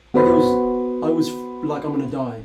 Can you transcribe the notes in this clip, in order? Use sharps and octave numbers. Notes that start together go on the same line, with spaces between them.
B3 F#4 B4 C5 B5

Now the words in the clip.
Like it was. I was like I'm gonna die.